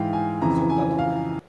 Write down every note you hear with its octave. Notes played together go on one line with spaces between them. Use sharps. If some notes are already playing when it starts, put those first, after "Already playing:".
Already playing: G#2 E3 F5 G5
G#5
F2 C#3 E3 A#5
G#5
F5